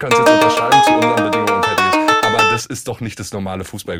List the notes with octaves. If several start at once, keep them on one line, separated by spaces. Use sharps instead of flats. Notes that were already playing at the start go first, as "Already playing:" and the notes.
A#3
D#4
A#3
A#3
G#4
D#4
A#3
D#4
A#3
A#3
A4
F#4
D#4
A4
A4
A4